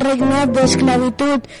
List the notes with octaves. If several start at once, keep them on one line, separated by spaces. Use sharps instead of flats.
G1 D5
C5
F2 E3 G3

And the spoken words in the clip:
regnat d'esclavitud